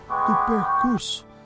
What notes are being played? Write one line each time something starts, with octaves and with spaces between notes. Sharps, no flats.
G#3 B3 G5 C#6 D6
G5 C#6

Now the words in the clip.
do percurso